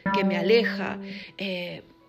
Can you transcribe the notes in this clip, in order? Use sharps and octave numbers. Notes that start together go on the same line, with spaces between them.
G3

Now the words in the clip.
que me aleja, eh,